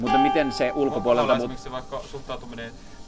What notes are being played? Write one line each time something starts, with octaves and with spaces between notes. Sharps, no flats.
G4 G#4 G5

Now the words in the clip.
Mutta miten se ulkopuolelta... Mut... esimerkiksi vaikka suhtautuminen